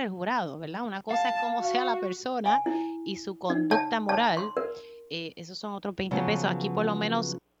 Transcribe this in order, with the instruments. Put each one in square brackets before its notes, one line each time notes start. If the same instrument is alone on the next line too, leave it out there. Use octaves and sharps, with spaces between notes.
[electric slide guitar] F5 [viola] A5
[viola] F#4
[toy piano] G#5
E4
D#4
A5
A5
C6
A#4
[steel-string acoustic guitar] C#3 F3 F#3 B3